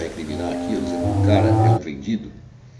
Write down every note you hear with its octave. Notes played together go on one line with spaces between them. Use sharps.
F2
G#2
G2
A2
A#2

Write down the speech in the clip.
recriminar aquilo, dizendo que o cara é um vendido.